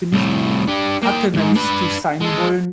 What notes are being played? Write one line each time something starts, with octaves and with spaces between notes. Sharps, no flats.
C2 A2
D4 G4
A#3 G5
D2 G#2
D4 B4
G#3 A4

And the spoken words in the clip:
wir nicht paternalistisch sein wollen,